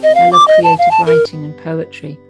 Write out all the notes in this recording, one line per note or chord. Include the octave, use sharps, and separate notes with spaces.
D#5
F5
D6
D#5
A5
F5
A5
A#4